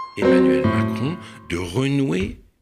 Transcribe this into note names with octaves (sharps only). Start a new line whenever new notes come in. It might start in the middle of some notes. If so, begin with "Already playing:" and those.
Already playing: C6
F#3 C4
A2